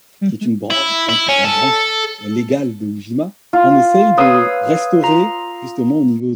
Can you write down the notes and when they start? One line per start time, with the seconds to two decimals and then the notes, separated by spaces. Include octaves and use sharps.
0.70 E4
1.09 E4
1.29 C#4
1.45 A4
3.53 F4
4.18 B4 C#5 F5 D#6 E6
5.03 F4 F5 A#5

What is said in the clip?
qui est mhm. une branche, donc la branche légale de Ujima, on essaye de restaurer justement au niveau